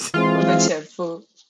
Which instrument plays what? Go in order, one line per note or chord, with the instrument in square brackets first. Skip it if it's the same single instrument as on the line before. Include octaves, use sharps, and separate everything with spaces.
[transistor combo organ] E3 G#3 C4 [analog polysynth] F4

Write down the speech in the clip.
我的前夫